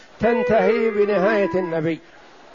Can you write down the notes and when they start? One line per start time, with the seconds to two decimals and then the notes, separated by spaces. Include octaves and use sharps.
0.22 B4
0.51 G#4
0.55 A#4
0.72 G#4
0.89 G4
1.05 G4
1.22 E4
1.38 E4
1.54 E4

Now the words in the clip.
تنتهي بنهاية النبي.